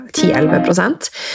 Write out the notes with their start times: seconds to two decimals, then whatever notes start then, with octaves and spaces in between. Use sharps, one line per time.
0.17 D#4
0.33 C4
0.49 F3